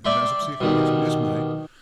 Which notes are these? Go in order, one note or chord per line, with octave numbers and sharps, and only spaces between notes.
D5 E5 G5 B5 C6
B2 D#3 G3